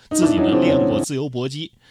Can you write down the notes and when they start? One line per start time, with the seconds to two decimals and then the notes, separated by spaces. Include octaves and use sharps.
0.11 D#4
0.22 E2 D4 E4
0.37 F#3 C#4 D#4
0.52 C#3 C4 D4
0.67 E2 C#4